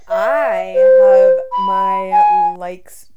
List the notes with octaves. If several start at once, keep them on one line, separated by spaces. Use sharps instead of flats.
E5
C5
B5
G#5